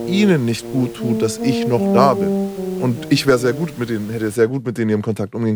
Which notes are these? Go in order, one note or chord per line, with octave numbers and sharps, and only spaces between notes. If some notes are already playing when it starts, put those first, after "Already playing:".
Already playing: A#2
A#2
A3
A#3
G3
G3
F#3
D#3
D3